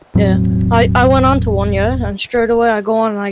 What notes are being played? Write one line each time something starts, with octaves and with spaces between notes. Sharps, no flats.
E1 A2 F#3 C4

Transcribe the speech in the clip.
I, I went on to one, year, and straight away I go on and I